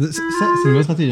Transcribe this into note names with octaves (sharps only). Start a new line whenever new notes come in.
E4
F4
G#4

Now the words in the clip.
Ça, c'est une bonne stratégie.